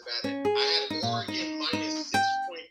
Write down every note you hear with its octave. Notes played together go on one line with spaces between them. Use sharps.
C#4
G#4
D#4
A#2
D#4
D#4
G5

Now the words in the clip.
about it. I had Oregon minus six point